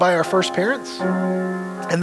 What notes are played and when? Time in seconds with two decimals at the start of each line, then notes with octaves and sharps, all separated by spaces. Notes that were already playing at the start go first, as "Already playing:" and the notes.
0.23 G#3 C4 F4
0.99 F#3 G#3 C4 F4
1.77 G#3 C4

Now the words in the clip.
by our first parents. And